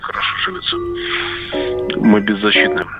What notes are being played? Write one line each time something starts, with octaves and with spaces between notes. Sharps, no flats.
C#6 B6
F4 D6
D4 F#4 B4 C#5 D#5 G#5
G6 B6 D7
D4 F#4 C#5 D#5 F5 D7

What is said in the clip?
хорошо живется мы беззащитны